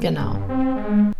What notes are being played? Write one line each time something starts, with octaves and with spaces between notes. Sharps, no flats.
G2
C4
G#3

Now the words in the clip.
Genau.